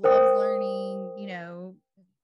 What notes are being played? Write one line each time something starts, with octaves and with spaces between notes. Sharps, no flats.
A#4 C5 G5 D#6